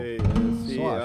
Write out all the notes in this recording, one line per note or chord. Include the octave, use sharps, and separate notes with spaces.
G2
D3
F#3
A#3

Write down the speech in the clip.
Sei, é, sim, Só acho.